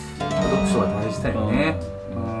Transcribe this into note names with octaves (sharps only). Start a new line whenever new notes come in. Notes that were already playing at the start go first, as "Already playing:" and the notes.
D3 F5
E5
F#2 D#5
G3
F#2
C#3
F3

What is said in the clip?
読書は大事だよね。